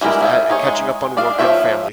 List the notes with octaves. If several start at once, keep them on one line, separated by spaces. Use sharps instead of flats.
E3 G3 G#3 E4 A#4
G#4 E5 F#5 G5
D#4 G#4 C#5
G#3
D4 D5 D#5 F5
F3 A4 C#5 E5 G5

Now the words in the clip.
just ha- catching up on work and family